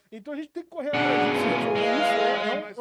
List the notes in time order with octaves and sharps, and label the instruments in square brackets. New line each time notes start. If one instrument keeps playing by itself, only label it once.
[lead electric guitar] B2 C#4 [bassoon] D4 [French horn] G#4 [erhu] F#5
[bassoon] E2 [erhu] F4
[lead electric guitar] G#3 [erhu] F5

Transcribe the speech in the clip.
Então a gente tem que correr atrás disso e resolver isso. É, Mas- é um, é